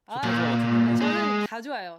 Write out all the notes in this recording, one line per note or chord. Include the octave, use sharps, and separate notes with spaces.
A#2
G#3